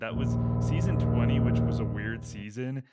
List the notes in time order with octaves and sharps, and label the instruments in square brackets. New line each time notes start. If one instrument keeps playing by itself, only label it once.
[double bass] A#1 D#2